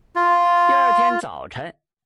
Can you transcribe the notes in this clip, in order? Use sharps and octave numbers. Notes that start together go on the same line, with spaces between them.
F4